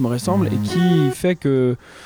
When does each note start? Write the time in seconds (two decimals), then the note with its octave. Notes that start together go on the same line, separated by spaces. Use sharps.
0.22 G#2
0.70 F#4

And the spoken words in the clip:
me ressemble et qui fait que